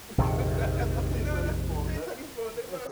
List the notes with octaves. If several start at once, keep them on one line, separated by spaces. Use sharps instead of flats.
A#1 F2 C3 D#3